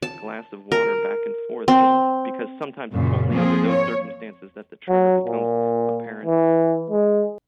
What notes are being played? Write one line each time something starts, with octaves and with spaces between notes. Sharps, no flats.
A5
A#4
C4
F#2 A#2 C#3
F3 A#3 C4 F4 G#4
C#5
F#3
A#2
E3
G#3